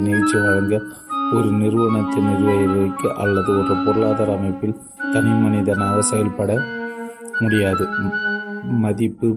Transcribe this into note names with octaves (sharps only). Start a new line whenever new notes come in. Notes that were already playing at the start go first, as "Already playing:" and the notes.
Already playing: D#4
G#6
E6
F#6
C#4 D#6
D#6
C#4 C#6
B5
B5
E6
C#6
D#6
F#6
E6
C#4 D#6
E6
C#4 F#6
F#6
B3 E6
A#3 F#6
G#3 F#6
G#6
F#6
E6
F#6
F#6